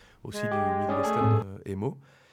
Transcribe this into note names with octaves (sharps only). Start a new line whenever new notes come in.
G#3
G4
C#4 G#4 D5
A3 G#4 A4
A2 C4